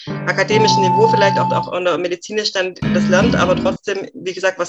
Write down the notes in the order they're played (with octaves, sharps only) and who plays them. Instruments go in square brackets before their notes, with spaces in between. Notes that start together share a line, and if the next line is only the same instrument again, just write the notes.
[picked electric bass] D3 G3
[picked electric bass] B1 C3 F#3 [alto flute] A5
[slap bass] G1 G2 G#3
D#2 C#3 F#3 B3
A1 D#2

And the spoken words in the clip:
akademischen Niveau vielleicht auch, auch unter medizinisch dann das lernt, aber trotzdem, wie gesagt, was